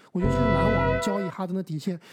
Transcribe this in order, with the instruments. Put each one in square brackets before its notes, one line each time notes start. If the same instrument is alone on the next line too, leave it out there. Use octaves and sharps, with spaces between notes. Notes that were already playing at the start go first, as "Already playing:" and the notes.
[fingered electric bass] F#1 C3 [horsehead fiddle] B4 E5